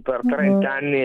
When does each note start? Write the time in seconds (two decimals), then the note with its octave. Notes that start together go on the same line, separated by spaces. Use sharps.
0.23 B3
0.38 G3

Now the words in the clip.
per 30 anni